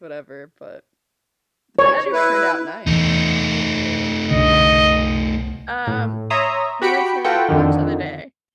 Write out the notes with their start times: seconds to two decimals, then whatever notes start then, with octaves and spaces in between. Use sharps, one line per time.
1.79 C#5
2.13 E4 B4
2.87 E2 A3 D#4
4.31 C2 B2 D3 D#5
5.87 A2
6.30 C#5 E5 A#5 C6 D#6
6.82 F#4 G4 B5 B6 C#7 D7
7.24 F4 F#4 A4 B4 F#5 G5
7.49 F2 D3 D#3